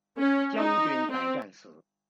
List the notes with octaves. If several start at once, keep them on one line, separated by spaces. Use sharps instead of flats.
C#4
D#4
C4